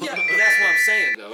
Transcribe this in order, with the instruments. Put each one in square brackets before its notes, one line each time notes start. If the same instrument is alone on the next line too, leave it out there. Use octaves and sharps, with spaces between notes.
[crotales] D7
B6
A6